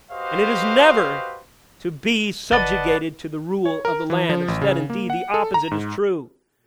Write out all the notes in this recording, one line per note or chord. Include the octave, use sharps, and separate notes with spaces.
F#4 G4 B4 C5 D#5 F5
G1 B4 D5 D#5 F#5 A5 A6
C#5
A#4
E3
F3
A1
C#3
A#3
F#5
A4
A#5
G#2